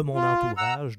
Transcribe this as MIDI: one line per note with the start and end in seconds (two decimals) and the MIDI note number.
0.15 0.51 65
0.57 0.74 78
0.57 0.74 82
0.57 0.74 88